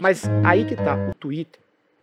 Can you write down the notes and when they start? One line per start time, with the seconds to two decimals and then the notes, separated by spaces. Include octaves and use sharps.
0.23 G#2
0.43 D#4
0.78 G2